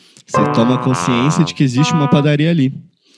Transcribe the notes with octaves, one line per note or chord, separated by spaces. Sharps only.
B2 D3 C5
F2
B3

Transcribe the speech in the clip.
Você toma consciência de que existe uma padaria ali.